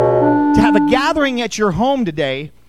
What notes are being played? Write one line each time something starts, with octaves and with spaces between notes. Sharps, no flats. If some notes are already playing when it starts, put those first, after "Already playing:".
Already playing: C#2 B2
D4